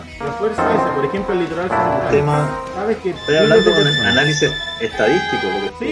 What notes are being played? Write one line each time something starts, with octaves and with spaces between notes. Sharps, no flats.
A#3
F#2 D#3 F3 C4 A4 C5
C4
F#3 F#5
A#2 F#3 A3 D4 E4
C4 A#4
A6
G#4 G5